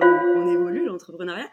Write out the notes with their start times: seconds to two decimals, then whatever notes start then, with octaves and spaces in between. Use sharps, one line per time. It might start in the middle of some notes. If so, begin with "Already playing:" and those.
0.01 F4 C5 C#5 F5